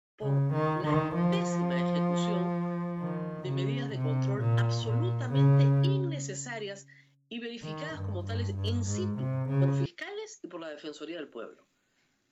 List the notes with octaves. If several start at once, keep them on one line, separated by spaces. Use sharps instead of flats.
C#3
D#3
D#3
F3
D#3
C#3
C3
A#2
A#2
C#3
D#3
G2
G2
G2
G#2
C3
C#3